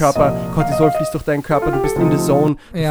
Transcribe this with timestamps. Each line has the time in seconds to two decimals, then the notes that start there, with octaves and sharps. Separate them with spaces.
0.15 C2 A#2 F3 D#5
0.60 F5
0.72 D#5
0.83 F5
0.95 D#5
1.51 A4
1.62 F4
1.73 G4
1.84 A4
1.96 D2 C3 F3 C4 D#4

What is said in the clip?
Körper, Cortisol fließt durch deinen Körper, du bist in the zone, du Ja.